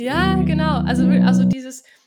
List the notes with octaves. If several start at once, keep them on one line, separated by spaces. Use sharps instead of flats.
D#2 D#3 F#3 B3 E4
B2 F#3 B3 D#4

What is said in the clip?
Ja, irgendwie. genau. Also, also dieses,